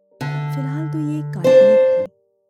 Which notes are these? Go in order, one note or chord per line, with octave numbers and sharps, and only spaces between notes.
D3
D4 C5